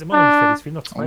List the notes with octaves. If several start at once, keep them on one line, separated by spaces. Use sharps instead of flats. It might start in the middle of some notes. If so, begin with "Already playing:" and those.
D4